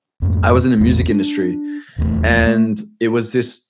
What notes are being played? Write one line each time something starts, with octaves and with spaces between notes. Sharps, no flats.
F2 G#2 A3
A1 E2 A3
D4
D#1 E2 F3 A3
A3